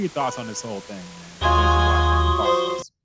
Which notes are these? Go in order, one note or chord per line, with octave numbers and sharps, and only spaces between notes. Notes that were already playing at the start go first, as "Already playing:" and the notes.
B4
D#2 F#3 G#3 F4 G#5 C6 C#6 D#6
C5